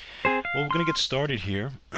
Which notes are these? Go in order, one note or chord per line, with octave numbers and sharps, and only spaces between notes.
C4 G#4 C5
F5
C6 F6